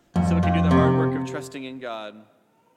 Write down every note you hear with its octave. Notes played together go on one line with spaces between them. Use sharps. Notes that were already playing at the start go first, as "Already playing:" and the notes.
F2
F2
C3